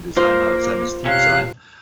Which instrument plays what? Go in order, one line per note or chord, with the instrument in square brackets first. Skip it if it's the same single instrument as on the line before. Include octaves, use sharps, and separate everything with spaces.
[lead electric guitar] A#3 [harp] F4 C5
[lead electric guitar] C3 C#4 [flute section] F5 F#6